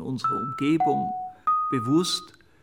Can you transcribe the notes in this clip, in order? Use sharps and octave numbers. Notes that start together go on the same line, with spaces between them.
E6
F#5
D#6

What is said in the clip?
unserer Umgebung bewusst,